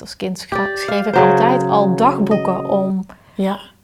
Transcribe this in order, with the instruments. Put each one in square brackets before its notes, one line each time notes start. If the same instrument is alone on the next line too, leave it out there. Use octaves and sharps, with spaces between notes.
[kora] G4 D5
F5
C#3 F#3 C5
D#5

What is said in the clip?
Als kind schreef ik altijd al dagboeken om, ja.